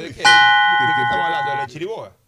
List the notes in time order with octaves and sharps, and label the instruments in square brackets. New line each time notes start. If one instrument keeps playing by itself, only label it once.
[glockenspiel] G#5 C6 F#6 A#6 B6 G7